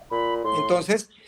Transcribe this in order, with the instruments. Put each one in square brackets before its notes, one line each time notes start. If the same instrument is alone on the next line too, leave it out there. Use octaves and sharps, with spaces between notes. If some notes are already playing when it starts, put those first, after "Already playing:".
[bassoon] A#2 [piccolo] B5
[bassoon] A2 [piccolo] C6